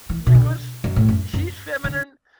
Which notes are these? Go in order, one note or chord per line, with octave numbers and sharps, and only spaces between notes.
E3
B2
D3
F#2
A2
F#2
F#2
D3